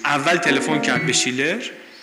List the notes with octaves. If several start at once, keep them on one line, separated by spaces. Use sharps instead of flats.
B3 D4 F#4 A#4
A3 C4 F4 A#4 D5 F5
D#3 E3 F#4 B6 C#7
E4 F#5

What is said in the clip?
اول تلفن کرد به شیلر